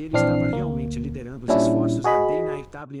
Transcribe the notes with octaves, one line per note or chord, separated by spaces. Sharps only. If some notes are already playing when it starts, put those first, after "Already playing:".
A#1 E3 C4 D4 F6 C7
D2 A#3
A#2 G3 C#4 D4 E4
F#4 G#4 D#5 B5